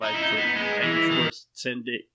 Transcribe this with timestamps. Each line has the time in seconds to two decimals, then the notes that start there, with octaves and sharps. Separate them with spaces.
0.02 D#4
0.15 E4
0.20 D#4
0.38 B3
0.56 G#3
0.84 E3
1.11 D#3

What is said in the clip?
Einstur- Einsturzende.